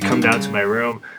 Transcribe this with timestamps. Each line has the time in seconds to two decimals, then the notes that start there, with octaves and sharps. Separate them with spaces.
0.01 G2
0.12 D#3
0.22 G2
0.32 C#3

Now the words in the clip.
come down to my room